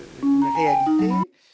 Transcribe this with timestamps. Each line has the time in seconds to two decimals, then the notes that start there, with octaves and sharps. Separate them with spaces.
0.23 C#4
0.42 A#5
0.55 G#5
0.67 G5
0.86 D#4
0.99 F#3
1.10 B5